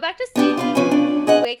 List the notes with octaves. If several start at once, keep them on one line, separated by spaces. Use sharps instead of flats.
B3 D4 G4
F4 B4 F5
F3 C#4 B4 G#5
D4
G#4 D#5 F#5